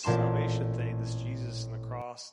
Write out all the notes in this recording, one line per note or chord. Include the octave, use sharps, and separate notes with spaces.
A1 A#2 C4 A5 C6 E7